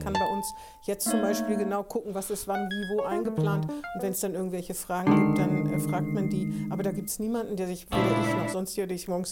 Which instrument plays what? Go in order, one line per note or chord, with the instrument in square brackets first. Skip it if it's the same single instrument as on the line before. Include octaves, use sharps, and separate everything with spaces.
[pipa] A5
[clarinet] A3 [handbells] A#3 D#4 C#5
[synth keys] F#5
G#6
G#6
C#5
F4
A3
D#3
D#3
D4
F5
B3
[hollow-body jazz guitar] D3 D#3 [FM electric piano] G#3 C7
[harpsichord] C#2 F3 A3 [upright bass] A#2 [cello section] D4 E4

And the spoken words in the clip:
kann bei uns jetzt zum Beispiel genau gucken, was ist wann, wie, wo eingeplant und wenn es dann irgendwelche Fragen gibt, dann äh, fragt man die. Aber da gibt es niemanden, der sich, weder ich noch sonst jeder, der sich morgens